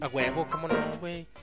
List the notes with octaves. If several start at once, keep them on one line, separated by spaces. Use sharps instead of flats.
C3 F#3
C6 E6
G3 A3 A#3 A#4 C5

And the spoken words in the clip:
A huevo, ¿cómo no, güey?